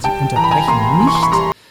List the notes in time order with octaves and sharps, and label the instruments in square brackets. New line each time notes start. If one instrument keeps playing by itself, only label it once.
[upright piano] G3 G5 A5
E3 A#5
B5
G#5 A#5
A#3 A#5 C6
E3
C#6
C6
B5 C#6
G3 A#5 C6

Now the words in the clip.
Sie unterbrechen nicht